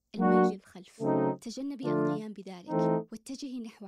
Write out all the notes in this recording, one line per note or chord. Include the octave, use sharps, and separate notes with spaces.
F#3 A#3 D4 F#4
C#3 F#3 A3 C4 D#4
D3 F3 A3 D4 F4
E3 A3 C4 D#4